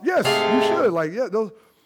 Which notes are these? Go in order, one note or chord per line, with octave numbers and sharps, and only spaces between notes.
G#2 C3 G#3 A3 G#4 F5